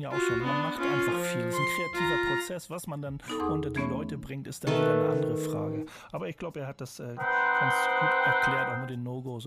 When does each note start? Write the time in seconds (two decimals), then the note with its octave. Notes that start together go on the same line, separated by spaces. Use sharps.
0.12 F4 F#4
0.44 B3 D4
0.78 C#4 F4
1.11 F3
1.53 C6
1.93 F4 A#5
3.28 B3 D#4 A4
3.40 E2 G#4 F#5 C6 D6 D#6
3.76 E3 A3 B3 C#4 C#5
4.67 D#3 A3 B4
7.19 C4 D#4 B4 C5 F#5 G5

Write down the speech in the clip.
ja auch schon. Man macht einfach viel. Es ist ein kreativer Prozess. Was man dann unter die Leute bringt, ist dann wieder eine andere Frage. Aber ich glaube, er hat das äh, ganz gut erklärt, auch mit den No-Gos